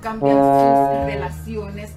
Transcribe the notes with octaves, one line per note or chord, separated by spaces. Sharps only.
C#3